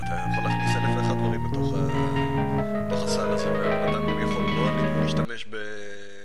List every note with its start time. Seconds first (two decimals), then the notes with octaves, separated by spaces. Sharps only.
0.02 A#1 G5
0.18 G#5
0.24 A#1
0.34 G#5
0.45 A#1 A#5
0.59 G#5
0.66 A#2 A#5
0.88 A#2
1.09 A#2
1.30 D#2
1.52 C#3
1.73 D#2
1.89 A#5
1.94 C#3 B5
2.16 C#3 A#5
2.38 G#3 G5
2.58 G#3 E5
2.75 G#1 D#5
2.91 B4
3.02 G#3
3.07 A#4
3.23 G#3 B4
3.39 C#5
3.44 D#3
3.55 D#5
3.63 G#3 E5
3.71 G5
3.87 D#2 C#6
4.08 D#3 B5
4.30 G3 C#6
4.48 C#6
4.52 D#2 B5
4.67 D#5
4.73 D#2
4.84 C#5
4.94 D#3